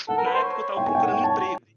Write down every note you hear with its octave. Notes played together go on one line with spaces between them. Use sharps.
A4 F#5
A#4
B4
C5
C#5
G5
G#5
G5
F#5
G5
A5
C#5